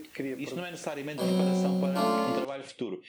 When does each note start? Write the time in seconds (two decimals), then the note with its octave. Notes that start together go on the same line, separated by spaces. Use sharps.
1.18 B2 F#3 C4
1.96 A3 C#4 D4 F4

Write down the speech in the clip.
queria isso não é necessariamente preparação para um trabalho futuro.